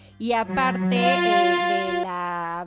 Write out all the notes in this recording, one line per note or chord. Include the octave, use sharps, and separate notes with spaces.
F#3
F4